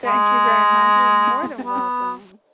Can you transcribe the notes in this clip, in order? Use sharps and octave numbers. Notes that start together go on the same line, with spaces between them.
G#3
B3